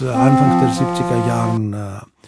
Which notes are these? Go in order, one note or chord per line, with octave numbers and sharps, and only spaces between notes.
C4
F3
F3